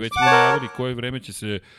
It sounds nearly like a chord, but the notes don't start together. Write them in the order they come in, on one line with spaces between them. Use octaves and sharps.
D6 F#5 A5 C#5 A#4